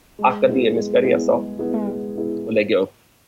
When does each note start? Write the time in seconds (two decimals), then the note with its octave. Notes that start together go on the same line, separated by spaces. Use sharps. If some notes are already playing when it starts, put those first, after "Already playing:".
0.19 G#3
0.47 B3 E4 G#4
0.75 G#3
1.03 B3 E4 G#4
1.32 G#3
1.59 B3 E4 G#4
1.87 G#3
2.16 B3 E4 G#4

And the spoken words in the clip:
akademiska resa Mm. och lägga upp